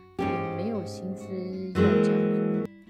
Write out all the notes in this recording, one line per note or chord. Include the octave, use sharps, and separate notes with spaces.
G#2 C#4 G4
E3 F#3 G#3 A#3 C4